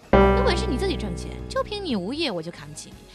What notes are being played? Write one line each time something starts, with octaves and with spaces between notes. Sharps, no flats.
B1 G3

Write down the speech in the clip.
有本事你自己挣钱，就凭你无业我就看不起你。